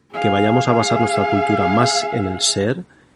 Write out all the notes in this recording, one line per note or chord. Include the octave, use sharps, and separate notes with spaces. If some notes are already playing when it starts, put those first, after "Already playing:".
G#4 F5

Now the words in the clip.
que vayamos a basar nuestra cultura más en el ser